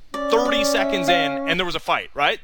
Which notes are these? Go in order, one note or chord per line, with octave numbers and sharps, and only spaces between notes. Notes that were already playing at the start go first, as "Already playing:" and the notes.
C#4 D5
D5
E5
F5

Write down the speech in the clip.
30 seconds in and there was a fight, right?